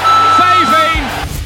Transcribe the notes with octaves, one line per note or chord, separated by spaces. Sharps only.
E6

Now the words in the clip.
5-1.